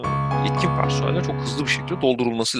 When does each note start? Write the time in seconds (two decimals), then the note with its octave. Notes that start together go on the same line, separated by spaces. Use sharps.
0.04 C#2 C#6
0.31 C#3 B3 G#5
0.57 C#2 C#6
0.84 C#3 B3